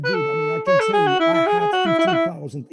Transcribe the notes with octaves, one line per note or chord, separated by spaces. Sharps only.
B4
A4
C#5
A4
G#4
F#4
E4
E4
G#4
G#4
F#4
E4
E4
F#4
E4